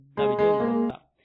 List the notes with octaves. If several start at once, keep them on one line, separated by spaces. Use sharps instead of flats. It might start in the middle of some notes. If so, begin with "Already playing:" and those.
G#3
G#3
A#3